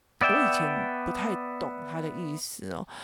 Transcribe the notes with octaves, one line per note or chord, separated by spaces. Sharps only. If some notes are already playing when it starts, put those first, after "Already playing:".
B3 D5 E5 G5